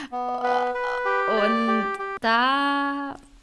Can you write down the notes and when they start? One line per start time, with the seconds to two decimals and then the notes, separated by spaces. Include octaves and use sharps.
0.12 B3
0.44 B4
0.74 B4
1.05 G4
1.37 D5
1.68 G4
1.99 G4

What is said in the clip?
und da